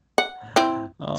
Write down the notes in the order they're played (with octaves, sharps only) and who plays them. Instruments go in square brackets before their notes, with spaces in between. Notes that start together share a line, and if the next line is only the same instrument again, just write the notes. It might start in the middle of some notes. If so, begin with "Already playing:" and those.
[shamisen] F#5
C4 E4